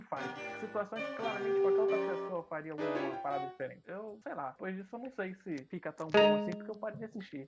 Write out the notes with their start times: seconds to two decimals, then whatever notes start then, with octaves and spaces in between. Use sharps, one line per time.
0.16 A#2
0.35 G#2 D4
0.96 C4 D5
1.19 A#2 G4
1.88 F2 C4 D5
2.78 D4 D#4 G#4 B4 E5
2.95 C#4 E4 F4 G4 C#5
3.13 G5
3.30 F#4 F#5
6.14 G#3 A#5